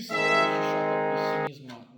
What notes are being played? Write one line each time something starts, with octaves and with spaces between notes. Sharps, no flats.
D#3 G#3 C4 D#4 E5